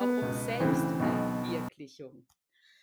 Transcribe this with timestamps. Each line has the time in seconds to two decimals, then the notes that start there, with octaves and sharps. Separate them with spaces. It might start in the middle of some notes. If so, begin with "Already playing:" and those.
Already playing: B3
0.22 C#2 B2
0.60 D2 C#3 E3 C4
1.00 B1 B2